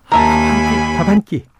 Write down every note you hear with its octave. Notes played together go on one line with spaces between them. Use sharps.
D#2 A#4 E5 G#5 A5 B5